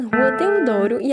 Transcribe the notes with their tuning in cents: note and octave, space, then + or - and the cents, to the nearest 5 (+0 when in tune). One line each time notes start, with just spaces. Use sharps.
A3 +0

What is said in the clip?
Rua Deodoro e